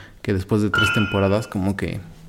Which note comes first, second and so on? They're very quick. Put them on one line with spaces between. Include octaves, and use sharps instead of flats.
F6 F#7 E7 D#7